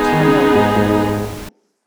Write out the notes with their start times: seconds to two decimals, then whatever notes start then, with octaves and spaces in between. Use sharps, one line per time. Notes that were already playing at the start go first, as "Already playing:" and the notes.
Already playing: G#3 B3 D#4 G#4
0.12 D#3
0.26 C#3
0.40 C#3
0.55 G#2
0.76 G#2